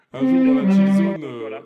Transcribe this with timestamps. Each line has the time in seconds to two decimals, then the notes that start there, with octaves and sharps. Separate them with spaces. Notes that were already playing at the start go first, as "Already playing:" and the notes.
0.16 C4
0.64 G3